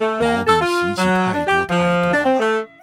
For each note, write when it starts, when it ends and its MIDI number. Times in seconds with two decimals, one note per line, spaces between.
0.01 0.18 57
0.21 0.40 58
0.47 0.60 69
0.61 0.90 65
0.98 1.30 54
1.33 1.42 62
1.47 1.61 67
1.70 2.09 53
2.13 2.21 62
2.25 2.37 60
2.40 2.58 57